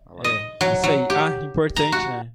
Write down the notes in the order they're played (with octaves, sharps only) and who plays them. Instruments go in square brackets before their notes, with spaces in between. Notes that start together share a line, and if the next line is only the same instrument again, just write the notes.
[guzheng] D#5
F#3
F#3
G4
A#5
F#4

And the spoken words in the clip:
É, isso aí. Ah, importante, né?